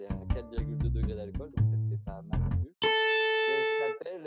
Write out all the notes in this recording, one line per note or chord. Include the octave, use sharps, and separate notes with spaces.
F#2
D4
D3
B1
F#2
C#4
A2
E3
E1
F2
A4